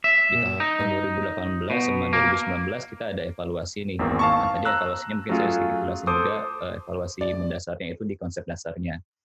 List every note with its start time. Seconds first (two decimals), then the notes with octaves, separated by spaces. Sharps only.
0.04 E5
0.60 D#4
1.70 B2
2.13 A#3
3.99 G#1 E2 A#3 C4
4.19 F5 A5 C#6
4.65 A#5 E6 F#6
5.29 F#3 A3 C#4 F4 G#4
6.07 A4 C5 D6 D#6
7.21 D5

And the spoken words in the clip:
Di Hmm. tahun 2018 sama 2019 kita ada evaluasi nih. Nah, tadi evaluasinya mungkin saya sedikit jelasin juga eh, evaluasi mendasarnya itu di konsep dasarnya.